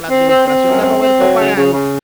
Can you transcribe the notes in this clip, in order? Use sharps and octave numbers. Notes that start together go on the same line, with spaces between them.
C4
C4
C4
F#2
C4
C4
F#3
C#3
C#3
C#3